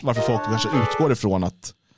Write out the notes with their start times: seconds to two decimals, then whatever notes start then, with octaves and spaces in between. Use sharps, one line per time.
0.16 F4 G4 A#4 D#5
0.33 D4 C#5 A5
0.73 G#4 A4 B4 D5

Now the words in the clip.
varför folk kanske utgår ifrån att